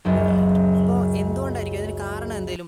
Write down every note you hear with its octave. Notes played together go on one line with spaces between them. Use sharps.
F#1 C#2 F#2